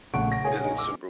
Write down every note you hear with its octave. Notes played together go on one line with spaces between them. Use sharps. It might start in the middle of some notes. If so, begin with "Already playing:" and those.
A#1 C#3 A3 F#5 C#6 D7
A#6
F4 G#4 C#5 G#5
D#4
D6 E6